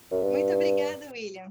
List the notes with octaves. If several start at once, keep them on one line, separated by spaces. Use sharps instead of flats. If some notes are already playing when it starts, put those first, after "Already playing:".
F#2
G2